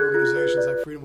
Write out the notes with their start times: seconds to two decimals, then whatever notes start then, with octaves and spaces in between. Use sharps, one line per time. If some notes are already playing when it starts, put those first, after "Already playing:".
Already playing: G#4 F#6 G#6
0.14 F4
0.36 B4
0.57 D5